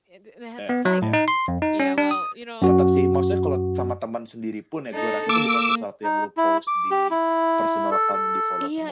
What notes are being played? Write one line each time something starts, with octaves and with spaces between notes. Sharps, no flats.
B3
F#3
A2
D#4
C6
F2
D#4
C#4
D4
D#6
F#2 F#4
D#4 A4
A#3 D6 E6
D#4
E4
D6
G4
E4
A4
A4